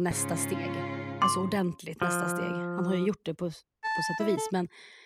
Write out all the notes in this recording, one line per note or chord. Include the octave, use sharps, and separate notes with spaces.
G#2 C#3 C#4 F4
C6 D6
F3
A5
E4
A4